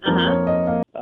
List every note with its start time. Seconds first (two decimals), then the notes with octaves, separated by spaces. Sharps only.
0.06 F2 F3 A#3 A#4
0.27 C#5
0.47 D#5
0.67 A#3 F5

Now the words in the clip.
Uh huh.